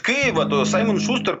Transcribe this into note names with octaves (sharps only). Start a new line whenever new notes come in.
G#2 D#3 C#4